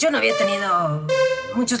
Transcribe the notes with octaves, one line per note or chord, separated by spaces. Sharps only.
D5
C5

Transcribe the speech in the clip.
yo no había tenido muchos